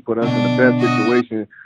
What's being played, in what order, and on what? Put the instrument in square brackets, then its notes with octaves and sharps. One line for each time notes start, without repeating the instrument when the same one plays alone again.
[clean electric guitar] B2 D3 [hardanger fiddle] D4
[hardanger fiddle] F#4 D#5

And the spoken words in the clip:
put us in the best situation